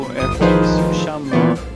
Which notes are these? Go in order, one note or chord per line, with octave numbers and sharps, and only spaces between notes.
G1 D#6
D#3 F3 D#4 G#4 B4 C5
A#2 E3 B3 D5